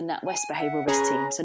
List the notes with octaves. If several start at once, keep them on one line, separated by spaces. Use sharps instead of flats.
G#5
E5 F#5
C#4 G#4 B4 A#5 C#6